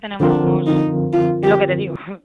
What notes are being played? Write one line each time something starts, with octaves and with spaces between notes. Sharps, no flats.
D3 F3 C4 D4 F4 A#4
D#4
F4
G4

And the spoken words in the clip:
tenemos es lo que te digo,